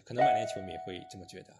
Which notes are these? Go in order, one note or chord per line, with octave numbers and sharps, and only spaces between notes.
D#5 E5 F#5